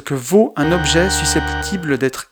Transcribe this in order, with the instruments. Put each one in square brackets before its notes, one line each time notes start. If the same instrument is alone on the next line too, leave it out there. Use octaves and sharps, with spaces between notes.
[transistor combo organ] D2 A#4 F#5 G5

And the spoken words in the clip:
que vaut un objet susceptible d'être